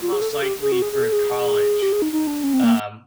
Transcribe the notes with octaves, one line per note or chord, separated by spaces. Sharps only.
F4
G#4
A4
A4
G4
G#4
F#4
G#4
G#4
A4
G#4
G4
G#4
D#4
D#4
D4
C#4
C4
A#3